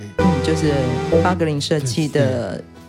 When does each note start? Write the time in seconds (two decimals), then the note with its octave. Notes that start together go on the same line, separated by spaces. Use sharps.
0.19 F2 D#3 G4 B4
1.12 F#2 E3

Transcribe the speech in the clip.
嗯，就是巴格林设计的